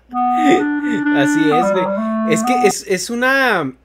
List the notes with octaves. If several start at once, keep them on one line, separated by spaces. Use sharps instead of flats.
B3
D4
D4
D4
B3
G3
F#3
G3
A3
B3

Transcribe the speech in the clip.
Así es, güey. Es que es, es una.